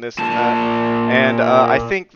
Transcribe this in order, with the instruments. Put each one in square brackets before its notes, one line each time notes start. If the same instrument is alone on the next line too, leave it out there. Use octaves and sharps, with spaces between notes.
[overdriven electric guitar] A#2 A5